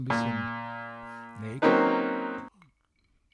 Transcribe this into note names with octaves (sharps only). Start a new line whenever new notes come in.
A#2
F#3 A#3 C4 C#4 D#4 B4